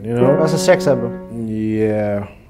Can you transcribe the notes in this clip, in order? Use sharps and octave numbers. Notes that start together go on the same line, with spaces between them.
F#3 C#4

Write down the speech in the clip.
you know. Waar ze seks hebben. Yeah.